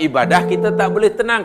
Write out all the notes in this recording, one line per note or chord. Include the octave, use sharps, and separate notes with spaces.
F3 A#3 A4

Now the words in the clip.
ibadah kita tak boleh tenang